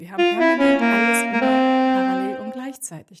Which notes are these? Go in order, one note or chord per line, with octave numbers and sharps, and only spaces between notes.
F4
E4
C#4
A#3
A#3
C4